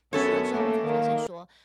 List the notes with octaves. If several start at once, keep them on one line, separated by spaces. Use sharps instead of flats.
F#2 B3 C#4 A4 C#5
A3 A#3
D#3 A#3